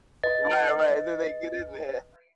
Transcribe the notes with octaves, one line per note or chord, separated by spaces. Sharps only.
B4 D#5 A6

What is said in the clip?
Fuck right, right. Then they get in there